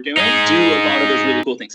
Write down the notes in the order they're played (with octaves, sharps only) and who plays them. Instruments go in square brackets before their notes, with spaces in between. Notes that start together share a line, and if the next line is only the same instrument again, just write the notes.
[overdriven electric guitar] D#4 G#4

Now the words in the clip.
doing do a lot of those really cool things.